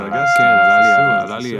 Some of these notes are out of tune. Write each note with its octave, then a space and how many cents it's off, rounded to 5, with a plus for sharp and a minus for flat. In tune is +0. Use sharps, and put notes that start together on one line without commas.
F5 +0